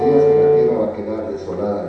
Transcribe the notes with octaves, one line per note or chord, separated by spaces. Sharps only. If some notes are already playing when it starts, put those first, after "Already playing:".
Already playing: D3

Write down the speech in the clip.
días que la tierra va a quedar desolada